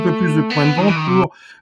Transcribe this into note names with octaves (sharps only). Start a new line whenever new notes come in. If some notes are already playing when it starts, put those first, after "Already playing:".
Already playing: A3
B3
D#3
E3
D#3
C3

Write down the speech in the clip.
peu plus de points de vente pour